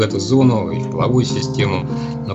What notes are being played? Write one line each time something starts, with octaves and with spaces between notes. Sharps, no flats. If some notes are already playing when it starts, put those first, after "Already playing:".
Already playing: G#2 D4
F3
G#3
C3
D2
C3
D2
A#3